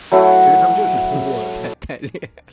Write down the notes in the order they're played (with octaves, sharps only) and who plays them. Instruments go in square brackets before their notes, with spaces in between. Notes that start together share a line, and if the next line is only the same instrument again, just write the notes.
[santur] F#3 A3 E4 F#5